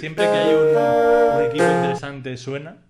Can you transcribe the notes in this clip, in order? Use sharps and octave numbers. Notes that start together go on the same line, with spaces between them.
G#3 C5
D#3 A#4
A#3 D4
D4
F3 G#4